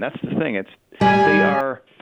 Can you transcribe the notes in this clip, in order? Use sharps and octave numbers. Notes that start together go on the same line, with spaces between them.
G3 G#5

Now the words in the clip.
That's the thing. It's they are